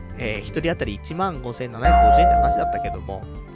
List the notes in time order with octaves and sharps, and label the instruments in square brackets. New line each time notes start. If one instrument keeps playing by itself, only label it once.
[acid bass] B1 [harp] F5